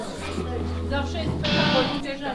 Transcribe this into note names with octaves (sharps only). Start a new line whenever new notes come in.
E2
E2 F3 D4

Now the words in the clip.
Zawsze jest pytanie.